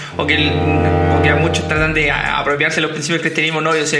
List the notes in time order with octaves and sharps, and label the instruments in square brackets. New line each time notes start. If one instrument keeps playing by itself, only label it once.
[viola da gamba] F2 D#3